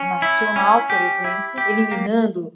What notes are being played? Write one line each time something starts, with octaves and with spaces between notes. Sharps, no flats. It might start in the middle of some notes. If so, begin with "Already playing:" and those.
Already playing: C#4
E4
C#4
G4
E4
G4
A#3